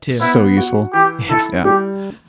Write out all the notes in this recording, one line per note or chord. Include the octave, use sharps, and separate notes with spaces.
B3 E4
F#4
E3 G4
E4 A4
G3 G4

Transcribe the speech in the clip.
too. So useful. yeah. Yeah.